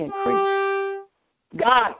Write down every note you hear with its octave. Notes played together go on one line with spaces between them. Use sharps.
G4